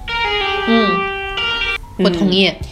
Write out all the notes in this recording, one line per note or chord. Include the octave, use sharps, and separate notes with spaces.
A#4
G#4
G4
A#4
G4